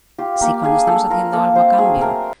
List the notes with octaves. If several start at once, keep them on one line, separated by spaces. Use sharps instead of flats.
F4 G4
A#3 G4
D4 G#4
A#3 A4
F4 A#4
A#3 A4
C4 C5
F#3 G#4
A3 A#4